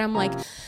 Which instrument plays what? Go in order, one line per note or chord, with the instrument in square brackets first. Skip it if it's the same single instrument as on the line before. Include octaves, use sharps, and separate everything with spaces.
[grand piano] C3 F3 A#3 C#4 A#5